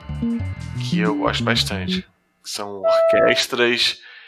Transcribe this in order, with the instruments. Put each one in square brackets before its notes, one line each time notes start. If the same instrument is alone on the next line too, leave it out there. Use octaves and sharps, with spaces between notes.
[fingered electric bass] D2
A#3
F#2
E1
B2
F3
D4
C#2
A#2
C#2
F#2
F#3
[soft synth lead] E5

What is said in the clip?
que eu gosto bastante. São orquestras